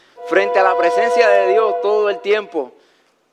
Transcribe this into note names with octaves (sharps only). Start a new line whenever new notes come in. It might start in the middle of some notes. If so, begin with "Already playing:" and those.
B4 F5